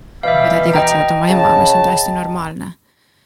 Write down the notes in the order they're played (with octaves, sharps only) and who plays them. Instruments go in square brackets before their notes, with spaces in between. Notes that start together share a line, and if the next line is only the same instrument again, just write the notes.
[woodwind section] B2 E3 G3 [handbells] E5 F5
[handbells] D#5 G5 A#5
[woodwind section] C#3 A5